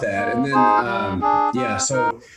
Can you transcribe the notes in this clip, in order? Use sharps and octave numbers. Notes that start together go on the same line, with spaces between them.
A#3
D#4 G#4 C5
G3
D4 G#4
C4
D#4 A#4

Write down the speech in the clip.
that and then um, yeah so